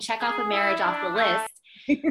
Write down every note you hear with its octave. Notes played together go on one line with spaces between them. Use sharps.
G#4
E4
D4
A3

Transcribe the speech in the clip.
check off a marriage off the list.